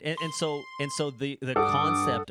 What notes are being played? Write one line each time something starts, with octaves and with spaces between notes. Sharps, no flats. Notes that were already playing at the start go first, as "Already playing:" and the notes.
C6
G2 A4 F#5 D6 D#6